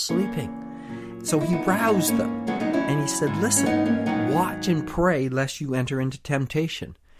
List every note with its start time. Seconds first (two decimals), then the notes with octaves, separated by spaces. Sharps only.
0.09 E2 C#3 E3 A#3 C#4
0.89 A#2 F#3
1.28 D#4
1.41 E4
1.53 B3 D#4
1.68 G#2 E3 C#4 E4
1.79 C#4
1.87 B3 D#4
2.08 A#3 C#4
2.47 E2 C#3 F#3 G#3 B3
2.60 B3 D#4
2.73 C#4 E4
3.27 G#2 E3
3.57 C#4
3.66 B3 D#4
3.86 A#3 C#4
4.06 G#2 D#3 F#3 B3 D#4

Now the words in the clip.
sleeping. So he roused them and he said, Listen, watch and pray lest you enter into temptation.